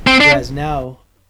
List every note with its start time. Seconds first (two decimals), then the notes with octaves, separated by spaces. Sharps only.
0.07 C4
0.21 D4